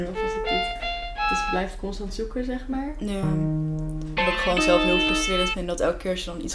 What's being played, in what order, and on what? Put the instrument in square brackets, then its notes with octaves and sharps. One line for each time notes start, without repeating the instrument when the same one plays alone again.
[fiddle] A4
F5
F5
G#5 E6
[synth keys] D#3
[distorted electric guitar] A3 [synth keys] C5 A5 C6
[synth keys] D#4 D#5 [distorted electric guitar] A4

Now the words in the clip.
Mhm. Of als ik dit. Het is blijft constant zoeken, zeg maar. Ja. En wat ik gewoon zelf heel frustrerend vind, dat elke keer als je dan iets